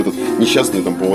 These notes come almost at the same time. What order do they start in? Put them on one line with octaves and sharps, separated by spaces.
F#4 D#4 A#3 F4